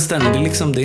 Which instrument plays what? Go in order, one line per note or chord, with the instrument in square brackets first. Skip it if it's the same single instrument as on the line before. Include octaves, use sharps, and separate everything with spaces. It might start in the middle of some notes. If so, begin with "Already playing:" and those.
[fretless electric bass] F#2 [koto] G#3 B3 F#4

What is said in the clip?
ständig, liksom, det